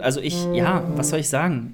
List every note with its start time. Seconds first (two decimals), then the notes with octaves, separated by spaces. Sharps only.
0.24 F3
0.59 F3
0.66 E3
0.87 D3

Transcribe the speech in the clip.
Also ich, ja, was soll ich sagen?